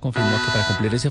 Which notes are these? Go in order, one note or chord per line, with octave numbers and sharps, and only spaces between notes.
B2 B4 E5 A5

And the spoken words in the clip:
confirmó que para cumplir ese